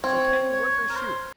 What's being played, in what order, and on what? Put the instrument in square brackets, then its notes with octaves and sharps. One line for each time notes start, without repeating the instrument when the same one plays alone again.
[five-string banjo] C4 [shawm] C#5
[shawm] C#5
A#4
C5